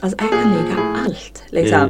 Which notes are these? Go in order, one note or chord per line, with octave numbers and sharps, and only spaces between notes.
A4
A#2 G#4
F3
A2 G#4